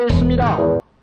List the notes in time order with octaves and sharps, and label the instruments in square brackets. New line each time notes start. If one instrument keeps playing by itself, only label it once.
[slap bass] E1
G#2 D#3
[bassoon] E2